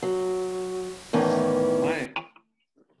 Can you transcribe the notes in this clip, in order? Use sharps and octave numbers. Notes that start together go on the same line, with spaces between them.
F#3
E2 A2 D#3 E3 C#4